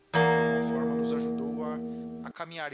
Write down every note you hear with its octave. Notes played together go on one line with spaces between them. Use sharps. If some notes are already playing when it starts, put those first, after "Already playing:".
E2 A#3